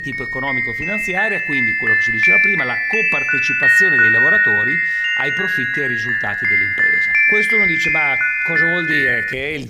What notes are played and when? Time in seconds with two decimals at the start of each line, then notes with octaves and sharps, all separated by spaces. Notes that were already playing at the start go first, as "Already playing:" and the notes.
Already playing: A#6
0.12 C#7
0.48 C7
0.82 E7
1.18 A6
1.53 C7
1.87 A6
2.23 D7
2.58 B6
2.93 E7
3.29 F#6
3.63 A#6
3.99 F#6
4.33 A6
4.68 C7
5.04 F7
5.39 G#6
5.74 B6
6.09 A6
6.45 C7
6.79 A6
7.15 D7
7.50 C7
7.85 D#7
8.21 F#6
8.56 A6
8.91 A#6